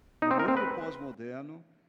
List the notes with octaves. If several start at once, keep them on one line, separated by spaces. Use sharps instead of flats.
D#4
C4
A#4
C4
B4